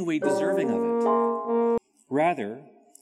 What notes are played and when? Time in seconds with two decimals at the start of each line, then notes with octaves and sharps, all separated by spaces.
0.22 G3 C#4 F4 G#4 C#5
0.63 A#3
1.05 G#4 E5 G#5 C6
1.45 A#3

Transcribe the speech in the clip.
way deserving of it. Rather,